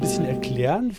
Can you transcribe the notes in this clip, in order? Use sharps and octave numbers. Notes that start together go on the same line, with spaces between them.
C2 B2 A3 G4